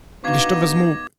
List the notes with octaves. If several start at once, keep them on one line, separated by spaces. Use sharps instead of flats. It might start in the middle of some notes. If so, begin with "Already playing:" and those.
B3 D4 D#4 F#4 F5 C#6 D6 G#6